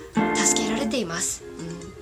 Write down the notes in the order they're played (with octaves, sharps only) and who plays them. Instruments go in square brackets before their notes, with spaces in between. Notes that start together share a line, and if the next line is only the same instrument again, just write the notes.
[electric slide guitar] A3 D4 F4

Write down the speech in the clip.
助けられています、うん、っ